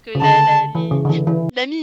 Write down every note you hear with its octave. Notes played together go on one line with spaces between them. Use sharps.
C#3
D3 A5
E3
C#3
D3
E3
E3